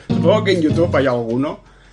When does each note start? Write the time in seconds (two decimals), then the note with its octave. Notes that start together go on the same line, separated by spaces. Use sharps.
0.10 A2 F3 F#3 A#3
0.69 F#2 A#2 C#3 G#3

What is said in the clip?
Supongo que en YouTube hay alguno